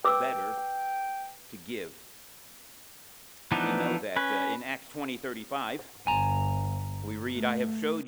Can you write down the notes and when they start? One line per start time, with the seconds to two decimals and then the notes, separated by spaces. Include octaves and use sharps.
0.05 B4 G5 D6 E6
3.52 E3 F3 B3 D4 D#4
4.16 C#4 B4
6.07 G1 G#5 A#5
7.33 A3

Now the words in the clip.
better to give. We know that uh, in Acts 20 35, we read, I have showed